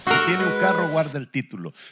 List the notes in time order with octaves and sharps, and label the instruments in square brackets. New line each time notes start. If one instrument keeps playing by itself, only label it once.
[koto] F#4 A#4 [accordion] C#6 E6 G6
[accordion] G#3 B4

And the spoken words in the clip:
Si tiene un carro, guarda el título.